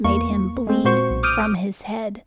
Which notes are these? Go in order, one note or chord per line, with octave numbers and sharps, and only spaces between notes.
E2 A#3 C#6
G#3 C4
A#2 F#4 C5 C#6
B1
D6 D#6 F6 G6 D7 D#7